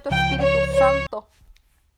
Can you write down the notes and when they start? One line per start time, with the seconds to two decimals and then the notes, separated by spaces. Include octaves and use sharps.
0.10 C#2 C#3 F3 G5
0.41 C#5
0.73 C#5